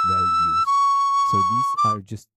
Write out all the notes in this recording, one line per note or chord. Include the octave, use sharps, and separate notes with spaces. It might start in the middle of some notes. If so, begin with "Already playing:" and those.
Already playing: E6
C#6
D6